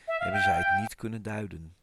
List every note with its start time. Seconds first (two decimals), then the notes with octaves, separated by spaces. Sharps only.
0.08 E5
0.20 F5
0.33 G5
0.55 G5